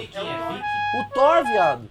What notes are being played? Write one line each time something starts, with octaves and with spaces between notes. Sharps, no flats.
E4
G#5
C#5
G#5